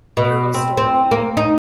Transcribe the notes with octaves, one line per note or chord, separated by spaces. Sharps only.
B2
C4
C4
A#3
D#4